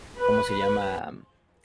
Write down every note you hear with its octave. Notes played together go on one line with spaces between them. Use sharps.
B4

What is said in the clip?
¿cómo se llama?